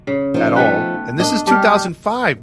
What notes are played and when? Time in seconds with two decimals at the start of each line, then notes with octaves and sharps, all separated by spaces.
0.07 C#3
0.34 F3 D#4
0.56 A3 B3 G4 F#6
1.20 D4 D#5
1.47 G3 G4 A5 F6